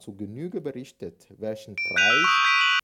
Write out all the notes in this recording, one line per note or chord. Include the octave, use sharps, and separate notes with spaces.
D7
F#6 G6 B6 D#7 F7
E6
C#6 D#6
C#6 G6 B6 D7
F#7